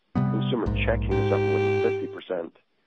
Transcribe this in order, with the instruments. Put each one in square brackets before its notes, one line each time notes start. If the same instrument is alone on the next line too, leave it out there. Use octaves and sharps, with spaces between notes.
[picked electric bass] C3 G3 B3
A#1 G#2
[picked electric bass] G#2 [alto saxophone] G4